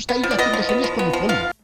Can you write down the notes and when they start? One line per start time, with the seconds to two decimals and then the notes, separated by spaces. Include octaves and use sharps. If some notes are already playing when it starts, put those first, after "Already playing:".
0.09 B3
0.23 F3
0.31 D5
0.39 B3 D#5
0.53 F3
0.69 B3
0.84 F3
0.99 B3
1.13 F3
1.29 F3 F5